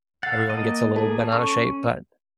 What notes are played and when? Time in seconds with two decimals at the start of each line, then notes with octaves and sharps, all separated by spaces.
0.23 A4 F5 F#5 A6
0.50 A#3 D#5
0.96 A#3 G#4 A4 A5
1.32 C#4 C#6